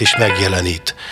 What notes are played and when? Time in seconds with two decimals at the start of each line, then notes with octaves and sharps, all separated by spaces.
0.06 G#5
0.14 F5
0.22 A5
0.30 B4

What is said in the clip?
és megjelenít.